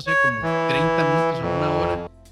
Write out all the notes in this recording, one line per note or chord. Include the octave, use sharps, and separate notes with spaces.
C#5
E3
F2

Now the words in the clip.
sé, como 30 minutos a una hora